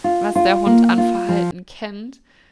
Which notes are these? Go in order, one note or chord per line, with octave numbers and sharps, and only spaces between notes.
F4
F4
A#3
F4
F3